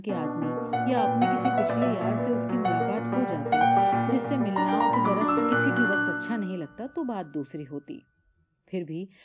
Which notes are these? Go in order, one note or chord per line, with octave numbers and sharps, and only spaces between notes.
B2
D4
B2
A#3
A#2 F#5
B3
G5
A#2
F#3 F#5
A#2
F#5
B3 E5
A#2 D5
F#3 E5
A#2
B3
A#2
F#3
A#2 F#5
A#3
A#2
G3
A#2
A#3
F#5
A#2 G5
G3
A#2
A#3
A#2
G3
D4 A#5
G5
A#3
A#5
A#2 B5
F#3 D6
D4
E6
A#3
A#2 F#6
F#3
F#6
D4
F#6